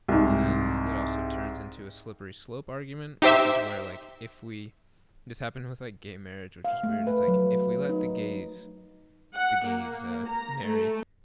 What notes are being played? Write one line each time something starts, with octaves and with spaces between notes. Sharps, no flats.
C2 G#2
D#4 G4 C5 E5
F5
A3
B4
F#3
D#4
F#5
A#3
A#5
A3